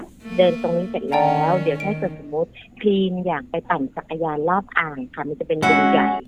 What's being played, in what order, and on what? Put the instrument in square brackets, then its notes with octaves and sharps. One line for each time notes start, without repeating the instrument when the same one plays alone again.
[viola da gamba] A3 A#3
[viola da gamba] D#3 C#4 [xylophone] D5 G5 A#5
[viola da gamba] D#3 [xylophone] D7
[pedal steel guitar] G#3 C#4 F#4 [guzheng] E4 F#5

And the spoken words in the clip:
เดินตรงนี้เสร็จแล้ว เดี๋ยวถ้าเกิดสมมติคลีนอยากไปปั่นจักรยานรอบอ่างค่ะ มันจะเป็นบึงใหญ่